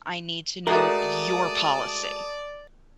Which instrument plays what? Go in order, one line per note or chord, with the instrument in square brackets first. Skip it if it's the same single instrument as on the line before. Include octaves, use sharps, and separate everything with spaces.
[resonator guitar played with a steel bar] G#3 A3 F#4 [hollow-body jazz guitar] A#4 [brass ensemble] D5 [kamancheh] A5 D#6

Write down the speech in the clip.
I need to know your policy.